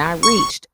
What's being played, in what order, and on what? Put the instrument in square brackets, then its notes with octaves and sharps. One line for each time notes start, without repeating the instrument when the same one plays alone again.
[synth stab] C#6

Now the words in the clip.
I reached,